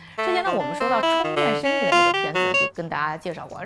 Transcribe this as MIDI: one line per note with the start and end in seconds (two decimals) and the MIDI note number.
0.18 0.39 57
0.46 0.56 53
0.60 0.80 62
0.80 1.02 60
1.03 1.24 64
1.24 1.35 51
1.36 1.57 50
1.65 1.88 61
1.92 2.10 65
2.14 2.28 67
2.35 2.49 54
2.54 2.65 73